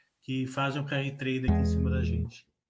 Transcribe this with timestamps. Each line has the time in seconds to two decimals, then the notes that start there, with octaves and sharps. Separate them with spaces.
1.48 E2 G#3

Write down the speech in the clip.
Que fazem o carry trade aqui em cima da gente.